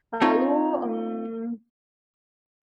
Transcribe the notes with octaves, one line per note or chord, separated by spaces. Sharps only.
C4 D#4 F4 C#5